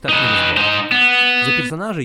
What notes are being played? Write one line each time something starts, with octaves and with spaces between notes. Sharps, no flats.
D#4 B4
D#4 C5
B3